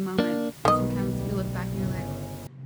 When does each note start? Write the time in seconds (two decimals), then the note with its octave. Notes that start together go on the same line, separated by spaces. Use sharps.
0.19 A#3 D4
0.65 B1 D#3 B3 D#5
1.07 D2 G3
1.68 G1 C#3